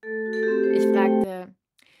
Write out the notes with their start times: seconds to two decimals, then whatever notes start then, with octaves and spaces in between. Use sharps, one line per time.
0.03 A3 A4
0.26 F#4
0.33 A4
0.43 G4
0.48 C4 A4
0.63 C5
0.71 A3
0.94 A3 G5